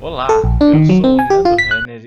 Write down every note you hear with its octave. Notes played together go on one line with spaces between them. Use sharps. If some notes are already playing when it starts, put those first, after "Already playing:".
A4
A#1
D4
D#3
F#3
C4
G#5
G4
F4
B6
F#6